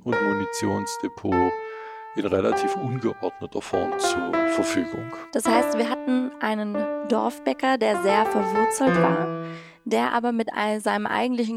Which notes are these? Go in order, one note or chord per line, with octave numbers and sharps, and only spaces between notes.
A#4
A4
G4
G4
G4
F4
E4
E4
D4
D4
F4
A4
G4
A4
A4
F3
E3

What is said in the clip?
und Munitionsdepot in relativ ungeordneter Form zur Verfügung. Das heißt, wir hatten einen Dorfbäcker, der sehr verwurzelt war, der aber mit seinem eigentlichen